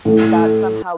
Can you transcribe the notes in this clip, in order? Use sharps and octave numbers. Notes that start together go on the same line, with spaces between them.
A2